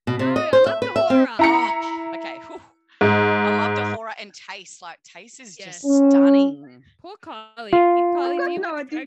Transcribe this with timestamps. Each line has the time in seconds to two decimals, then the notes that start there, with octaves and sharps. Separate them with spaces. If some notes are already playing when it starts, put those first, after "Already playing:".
0.07 B2
0.19 C3
0.36 D#5
0.53 C5
0.66 E5
0.82 B4
0.96 E5
1.10 C4
1.39 E4 A#5 C#7
3.01 G#2
5.85 C#4
7.73 F4